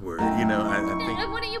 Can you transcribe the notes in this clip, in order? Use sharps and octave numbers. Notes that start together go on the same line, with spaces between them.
F#2 A3 E4 D#5 G5 A#5
C#6